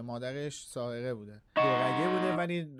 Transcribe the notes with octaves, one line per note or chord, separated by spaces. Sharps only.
D#4 D#5 F#5 C#6 E7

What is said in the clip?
مادرش ساهره بوده. دورگه بوده ولی